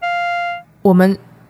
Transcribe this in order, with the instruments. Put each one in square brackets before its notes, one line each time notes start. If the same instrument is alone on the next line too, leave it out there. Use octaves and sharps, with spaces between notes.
[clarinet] F5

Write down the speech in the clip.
我们